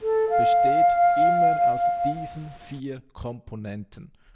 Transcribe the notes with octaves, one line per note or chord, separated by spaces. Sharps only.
A4
F5